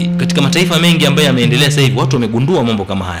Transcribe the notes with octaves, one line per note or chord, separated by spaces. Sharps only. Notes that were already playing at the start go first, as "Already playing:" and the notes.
Already playing: F3
E3
F3
D3
D#3
D3
C3